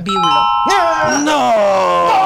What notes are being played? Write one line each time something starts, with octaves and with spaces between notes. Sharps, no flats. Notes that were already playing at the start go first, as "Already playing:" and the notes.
E6
G#5
C6
A#5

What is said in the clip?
Viu-lo. No!